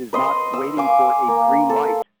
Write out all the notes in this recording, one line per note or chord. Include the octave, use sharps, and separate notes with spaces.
B4 D#5 C6
E6
F5 G#5 D6
A#3
A4